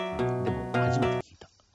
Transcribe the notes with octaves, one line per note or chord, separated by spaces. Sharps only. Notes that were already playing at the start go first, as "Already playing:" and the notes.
Already playing: F#3 D5 E5
B2
F#3
B2 D#5 F5
F#3 D5 E5